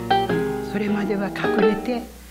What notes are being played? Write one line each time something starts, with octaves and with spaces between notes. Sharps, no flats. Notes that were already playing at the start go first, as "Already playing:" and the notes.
Already playing: A#2 F#3 A#3
G4
C3 D#3 G#3 G#4
E3 G3 A#3
F#3 A#3 D#4 G4 G#4
G#4
A4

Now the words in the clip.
あのそれまでは隠れて